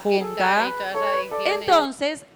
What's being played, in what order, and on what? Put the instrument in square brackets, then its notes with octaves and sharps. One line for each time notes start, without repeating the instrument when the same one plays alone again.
[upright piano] G#4 [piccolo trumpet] A4
[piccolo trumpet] B4
[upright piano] A4 [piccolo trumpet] C#5
[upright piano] B4
[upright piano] A4 [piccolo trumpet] D5
[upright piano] A4
G#4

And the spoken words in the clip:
junta. tal? Entonces,